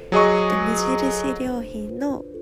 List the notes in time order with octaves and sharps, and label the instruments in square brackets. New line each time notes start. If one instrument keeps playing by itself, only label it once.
[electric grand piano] F#3 G#4 D#5 C#6